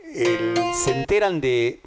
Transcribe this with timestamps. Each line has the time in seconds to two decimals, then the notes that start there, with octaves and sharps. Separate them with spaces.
0.25 F3
0.56 F4
0.87 A#3